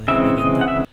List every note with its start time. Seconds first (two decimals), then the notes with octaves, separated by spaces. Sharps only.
0.08 C#3 E3 G#3 C4 E5
0.38 D#5
0.61 F#5
0.68 E5